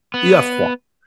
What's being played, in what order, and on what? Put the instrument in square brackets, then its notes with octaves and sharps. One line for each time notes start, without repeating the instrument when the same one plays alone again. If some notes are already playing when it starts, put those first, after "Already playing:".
[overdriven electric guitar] B3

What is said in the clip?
et à froid.